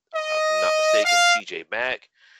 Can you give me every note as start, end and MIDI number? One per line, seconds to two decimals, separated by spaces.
0.14 1.02 75
1.05 1.35 77